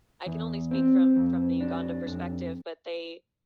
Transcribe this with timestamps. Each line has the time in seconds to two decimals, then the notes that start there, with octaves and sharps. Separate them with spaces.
0.26 E2
0.71 C4
1.16 F2
1.61 D4
2.06 F2